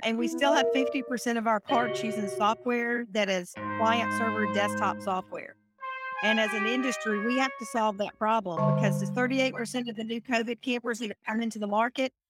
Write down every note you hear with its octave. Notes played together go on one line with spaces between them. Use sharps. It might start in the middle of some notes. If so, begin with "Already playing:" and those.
E4
B3
E5
A#4
D5
F#4 G4 D#5
G#2 C5
C5
G#5
G4
D#5
C#5
D3 G3 A5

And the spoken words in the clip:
And we still have 50% of our parks using software that is client server desktop software. And as an industry, we have to solve that problem because the 38% of the new COVID campers that come into the market,